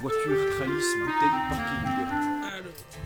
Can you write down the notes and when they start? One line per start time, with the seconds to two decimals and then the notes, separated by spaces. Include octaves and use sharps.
0.08 A4
0.28 G4
0.67 F4
1.07 D#4
1.32 C4
1.58 A#3
1.84 C4
2.04 C4
2.10 D4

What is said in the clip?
voiture Kralis bouteille parking. Alors,